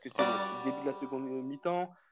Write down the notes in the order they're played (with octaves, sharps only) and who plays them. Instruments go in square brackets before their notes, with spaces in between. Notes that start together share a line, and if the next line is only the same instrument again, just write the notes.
[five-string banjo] G3 F#4 D5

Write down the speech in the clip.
que c'est le, début de la seconde mi-temps.